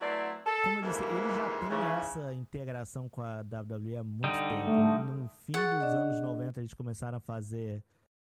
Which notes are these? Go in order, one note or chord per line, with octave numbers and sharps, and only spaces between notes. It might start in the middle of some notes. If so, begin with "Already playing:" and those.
F#3 A3 B3 C4 E4 D5
A4
F2 G#2 C3 E3 G#3 A#3
G#2 C#3 E3
D3 G3 D#4
A3
G#4 F#5 C#6 A6
D4 D5 D#5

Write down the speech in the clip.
Como eu disse, ele já tem essa integração com a WWE há muito tempo. No fim dos anos 90, eles começaram a fazer.